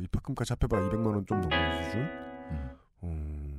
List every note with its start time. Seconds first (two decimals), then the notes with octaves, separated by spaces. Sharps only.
0.73 A4 C5 D#6
1.32 A#2 D#3 F#4
1.51 D2 B3 C4 E4 G#4 C#5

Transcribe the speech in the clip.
입학금까지 합해봐야 200만 원 좀 넘는 수준. 음.